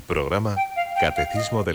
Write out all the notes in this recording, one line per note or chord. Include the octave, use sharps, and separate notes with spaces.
G5
F5
G5
F5
D#5